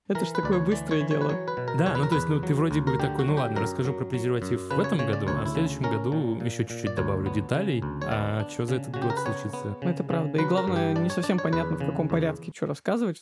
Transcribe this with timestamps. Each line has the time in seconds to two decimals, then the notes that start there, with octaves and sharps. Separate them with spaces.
0.15 E3 A#4
0.35 B4
0.43 D2 D5
0.53 C#5
0.72 E3 D5
0.91 C#5
1.01 E3
1.11 C#5
1.21 B4
1.29 F#3 C#5
1.48 B4
1.57 B2
1.68 A#4
1.86 E2 C#5
1.95 B4
2.03 A#4
2.12 E2 B4
2.43 F#3
2.71 D2
2.87 A#4
3.00 D3 G4
3.19 F#4
3.28 F#3
3.37 G4
3.56 F#2 A#4
3.85 F#3
4.14 F#3
4.42 F#2
4.71 C#3 B4
4.84 C#5
4.99 C#3 C#5
5.13 D5
5.27 D2 C#5
5.46 E4
5.55 C#3
5.83 C#4 A#4
6.12 A#2
6.40 A#2
6.70 A#2
6.87 D5
6.97 D2 C#5
7.26 B3
7.55 C#3
7.82 D2
8.02 C#5
8.11 B3 D5
8.40 D4
8.68 C#3
8.94 C#3 F#4
9.02 G4
9.10 A#4
9.17 B4
9.26 B3 C#5
9.53 B3
9.82 C#3
10.10 C#3
10.38 F#3 B4
10.57 A#4
10.67 G2
10.76 G4
10.96 D4 D5
11.10 C#5
11.23 D4 D5
11.38 C#5
11.53 E2 B4
11.80 C#3
12.10 E2